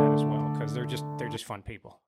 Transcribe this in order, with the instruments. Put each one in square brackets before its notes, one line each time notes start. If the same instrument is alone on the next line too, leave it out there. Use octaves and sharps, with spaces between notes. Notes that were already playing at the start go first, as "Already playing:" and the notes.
Already playing: [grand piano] D3 A3 A4 D5